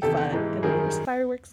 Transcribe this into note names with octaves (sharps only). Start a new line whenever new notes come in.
E2 C3 D#3 G4 A4
G#2 E3 G#3
F#2 D#3 G3 G#4 A#4